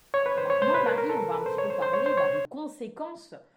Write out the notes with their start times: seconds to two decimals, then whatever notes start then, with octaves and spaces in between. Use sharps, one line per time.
0.14 C#5
0.26 B4
0.38 C5
0.50 C#5
0.62 C5
0.74 B4
0.86 A#4
0.98 A#4
1.09 A4
1.34 B4
1.46 C5
1.58 C#5
1.70 C5
1.82 C5
1.93 C#5
2.06 C5
2.18 C#5